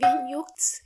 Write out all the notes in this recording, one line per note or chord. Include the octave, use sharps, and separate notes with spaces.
F#5